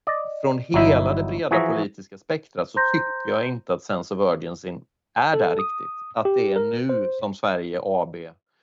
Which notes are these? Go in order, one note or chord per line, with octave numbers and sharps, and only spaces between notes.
D5 D#5
G1 F#3 D#4 E4 E5
E3 F3 F#4 G#4 E5 A#5
C5 A#5 C6 G6 A#6
A4
D#6
G4
A#4
C5